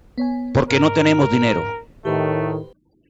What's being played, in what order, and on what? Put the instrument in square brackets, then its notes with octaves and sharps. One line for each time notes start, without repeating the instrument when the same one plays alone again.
[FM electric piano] B3 C#5 G#5
[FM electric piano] G#2 [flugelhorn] A#4
[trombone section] A2 D#3 [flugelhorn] A3 [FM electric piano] G4 B4 C5